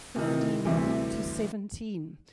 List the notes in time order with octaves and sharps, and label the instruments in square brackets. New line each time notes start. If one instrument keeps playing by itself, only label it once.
[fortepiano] C3 D#3 E3
[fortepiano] D2 C3 [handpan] E3 G3 E5